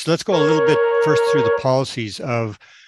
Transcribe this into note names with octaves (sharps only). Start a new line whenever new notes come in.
A#4 C#5